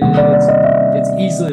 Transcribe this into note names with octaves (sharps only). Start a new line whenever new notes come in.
C3 D#3 G3 A#3 F#5
D5
D5
D#5
E5